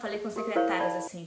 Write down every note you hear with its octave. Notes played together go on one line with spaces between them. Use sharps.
G#4
G4 A#4
E4 A#4 C5 C#5 F5 C#6
D5 G5 A5 B5 C#6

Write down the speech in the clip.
falei com as secretárias assim,